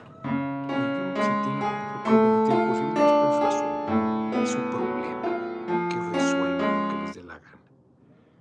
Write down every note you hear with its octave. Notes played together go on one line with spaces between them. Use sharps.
C#3
C#4
G#3
G#4
A3
F4
D4
G#4
A2
B3
F#3
F4
F3
C#4
G#3